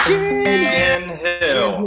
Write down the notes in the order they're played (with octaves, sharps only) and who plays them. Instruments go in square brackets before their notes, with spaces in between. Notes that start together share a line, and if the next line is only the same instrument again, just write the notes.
[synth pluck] E3
C4
[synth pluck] G3 [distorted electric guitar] C4
[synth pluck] E5 D#6
B1 A#2 G5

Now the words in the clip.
Jen, Jen Hill.